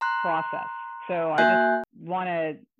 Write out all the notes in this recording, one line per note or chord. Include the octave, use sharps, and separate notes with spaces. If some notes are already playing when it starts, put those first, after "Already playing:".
A#5 C6 F#6
A#3 F#4 E5 G#5 F#6 G6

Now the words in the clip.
process so i just want to